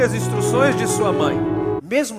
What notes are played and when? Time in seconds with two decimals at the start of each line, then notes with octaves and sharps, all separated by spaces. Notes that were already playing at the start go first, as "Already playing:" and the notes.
Already playing: B1 B2 E4
0.21 F#4
0.33 G#4
0.44 E4
0.55 B1 A2 E3 F#4
0.89 G#4
1.00 F#4
1.12 D4
1.22 A1 G#2 E3 E4
1.35 E4
1.46 F#4
1.56 G#4